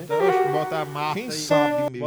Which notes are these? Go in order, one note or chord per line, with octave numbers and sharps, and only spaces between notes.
A#4
G4
F#4
D4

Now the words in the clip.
Bota, oxe, bota a Marta Quem e, sabe mesmo.